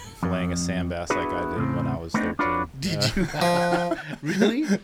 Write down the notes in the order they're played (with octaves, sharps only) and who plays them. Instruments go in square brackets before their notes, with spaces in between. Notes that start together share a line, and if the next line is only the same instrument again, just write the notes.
[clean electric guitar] F2
B3 D4 E4 F#4 G#4 B4
A2 C#3 C4
A3 B3 C4 D4 D#4
D4 F4 F#4 B4 C#5 D5
[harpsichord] F3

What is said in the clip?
filleting a sand bass like I did when I was 13. Did you really?